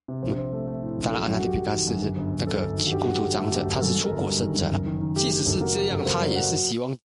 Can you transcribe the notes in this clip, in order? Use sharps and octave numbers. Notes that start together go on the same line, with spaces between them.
C3
A#1 C5
C4
A3
A3
A2
A#1
F#3 A4
F#2
F#4
F#2 G4
F#3
D#3
F#2
G1
G1
G1
G1 A4
G1
D#3
F#4
G1 G4
F#4
F#2
G4
F#3 A4
A3 G4
G1 G4
G1 G4
A#4
F#2 A4
F#2
A#4
G1
G3
D#3
F#2
F#1
D#3
D#3
A3 G4
A3 G4
F#1 A4
A#3 F#4
F#3 G4
F#1 A4
A#3 C5
F#2 D5
F#3 F#5
F#3